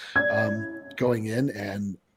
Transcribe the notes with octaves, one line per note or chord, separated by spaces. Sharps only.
D5 G#6
E4